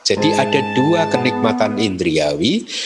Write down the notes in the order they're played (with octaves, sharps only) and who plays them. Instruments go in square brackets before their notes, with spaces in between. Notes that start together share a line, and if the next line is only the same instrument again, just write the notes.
[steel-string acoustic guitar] G#2 G#4 [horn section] A5
[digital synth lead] B3